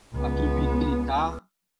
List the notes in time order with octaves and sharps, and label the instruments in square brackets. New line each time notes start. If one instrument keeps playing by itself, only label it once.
[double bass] C#2 B3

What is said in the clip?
a trupe dele tá